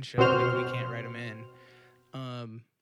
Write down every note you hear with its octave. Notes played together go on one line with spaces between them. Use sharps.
B2 C4 F#4 C5 F6